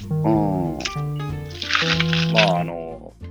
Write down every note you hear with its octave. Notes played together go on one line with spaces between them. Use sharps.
D#3
D3
E3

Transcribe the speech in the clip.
うん。まあ、あの、